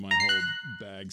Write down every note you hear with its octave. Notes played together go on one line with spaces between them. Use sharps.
A#5
C7
F#6